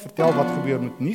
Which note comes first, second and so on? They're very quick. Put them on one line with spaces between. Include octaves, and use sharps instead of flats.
F#4 B3 F3 D4